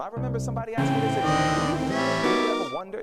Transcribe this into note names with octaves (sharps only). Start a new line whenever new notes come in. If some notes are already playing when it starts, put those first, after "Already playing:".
C2
A2 C#3 E3 C4 G5
D2 D3 D#3 D5 D#5
G3 C#4 E5
B3 D#4 F#4 A#4 D6